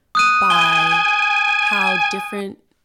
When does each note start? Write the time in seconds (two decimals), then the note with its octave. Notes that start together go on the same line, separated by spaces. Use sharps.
0.15 D#6 F#6 D#7
0.50 G#5 G7